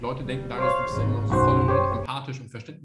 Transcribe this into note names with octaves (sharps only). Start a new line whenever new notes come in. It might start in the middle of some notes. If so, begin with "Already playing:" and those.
G3
C5 C#5 F5
G#1 D#2 C#3
B1 F#2 F#4 C5
G4 C5 C#5